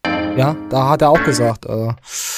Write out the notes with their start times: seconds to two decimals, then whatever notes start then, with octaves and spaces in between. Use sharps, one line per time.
0.05 F2 G#2 C4 D5
1.15 A3 C#4 D4 C7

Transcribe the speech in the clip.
Ja, da hat er auch gesagt, äh,